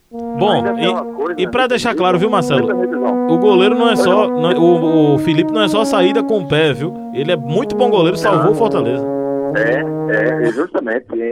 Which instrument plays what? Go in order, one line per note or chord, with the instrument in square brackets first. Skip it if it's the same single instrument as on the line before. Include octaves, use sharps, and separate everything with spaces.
[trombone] A#3
B3
B3
D#4
C#4
A#3
G#3
E3
D#3
C#3
D#3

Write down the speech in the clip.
Bom, e, coisa, e pra me deixar claro, viu, Marcelo? O goleiro não é só. não. é- o, o Felipe não é só saída com o pé, viu? Ele é muito bom goleiro, salvou o Fortaleza. É, é, justamente,